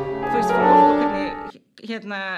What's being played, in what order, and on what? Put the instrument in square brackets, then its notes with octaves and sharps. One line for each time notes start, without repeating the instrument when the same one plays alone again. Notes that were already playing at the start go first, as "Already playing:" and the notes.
Already playing: [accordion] C#3 [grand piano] G4
[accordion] A3
[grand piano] G#4
[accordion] F#3
[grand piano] A#4
[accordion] D4 [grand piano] A4